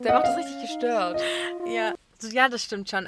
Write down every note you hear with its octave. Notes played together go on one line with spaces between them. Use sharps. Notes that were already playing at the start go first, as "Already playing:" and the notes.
Already playing: B3
D#5 F#5
C#4 F5
D#4
F4 D#5
F4